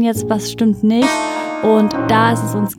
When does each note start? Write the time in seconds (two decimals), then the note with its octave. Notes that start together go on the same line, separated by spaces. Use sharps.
0.15 A#1 G#4
1.02 A3 D4 D#4 F4 D6
1.35 A#3
1.93 A#2 D#3 E3 C4 C#4 E4 F#4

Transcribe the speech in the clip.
jetzt, was stimmt nicht. Und da ist es uns